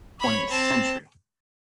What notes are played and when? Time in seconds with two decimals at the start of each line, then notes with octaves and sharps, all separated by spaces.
0.20 C#5 B5
0.49 C4 A5